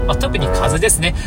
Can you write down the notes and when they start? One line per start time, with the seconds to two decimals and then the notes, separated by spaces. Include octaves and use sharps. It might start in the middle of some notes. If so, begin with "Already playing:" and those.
Already playing: B2 B4
0.38 F#2 A4
0.54 A4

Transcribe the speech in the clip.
まあ、特に風ですね。